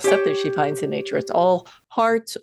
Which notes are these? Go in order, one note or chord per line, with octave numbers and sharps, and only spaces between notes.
G4 C5 C#5 G5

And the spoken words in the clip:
stuff that she finds in nature. It's all hearts